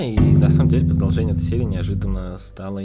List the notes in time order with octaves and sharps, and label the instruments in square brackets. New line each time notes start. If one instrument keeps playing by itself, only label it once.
[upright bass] G1 E2